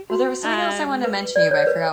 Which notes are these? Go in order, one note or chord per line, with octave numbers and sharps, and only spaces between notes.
F#4
B4
D5
C#5
B4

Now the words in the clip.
on. Well, there was something else I Um, wanted to mention to you, but I forgot